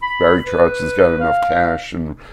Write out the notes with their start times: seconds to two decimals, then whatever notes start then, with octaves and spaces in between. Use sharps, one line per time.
0.03 B5
0.46 B4
1.21 F5